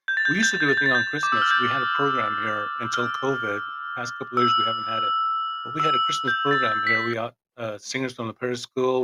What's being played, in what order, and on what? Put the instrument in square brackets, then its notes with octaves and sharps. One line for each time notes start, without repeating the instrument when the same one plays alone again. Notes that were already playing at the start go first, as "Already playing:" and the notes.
[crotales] G6
A6
G6
A6
G6
A6
G6
A6
G6
A6
G6
D6
E6
F6
G6
F6
E6
E6
G6
A6
B6